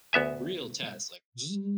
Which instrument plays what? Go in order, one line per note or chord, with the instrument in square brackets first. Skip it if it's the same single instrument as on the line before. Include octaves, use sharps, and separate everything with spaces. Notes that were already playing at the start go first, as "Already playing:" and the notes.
[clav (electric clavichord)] D2 B3 E5 G#5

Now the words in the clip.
real tests, like,